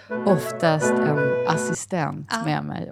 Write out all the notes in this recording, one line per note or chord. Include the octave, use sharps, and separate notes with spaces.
B2 A3 B4
C#5
E5
D5
B2 A3 B4
B4
B2 A3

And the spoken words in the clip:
oftast en assistent med mig.